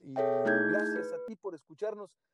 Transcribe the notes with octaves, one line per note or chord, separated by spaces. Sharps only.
G#4 A4 C#5 E5 G5
A3 D#4 E4 G#4 G6 G#6
B4